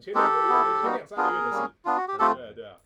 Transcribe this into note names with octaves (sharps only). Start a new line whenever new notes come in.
G#3 C4 D#4 G4 A4
B3 E4
G3 A#3 D#4 F#4
B3 D4 F4 G#4 A#4
G3 A#3 C#4
B3 D4 F4
F#4
G4
A3 C4 F4 G4 A4